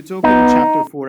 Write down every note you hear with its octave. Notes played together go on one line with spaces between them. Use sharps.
B3 D#4